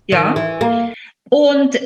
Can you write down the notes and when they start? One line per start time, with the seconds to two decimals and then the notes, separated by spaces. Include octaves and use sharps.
0.12 D#3
0.36 E3
0.61 A#3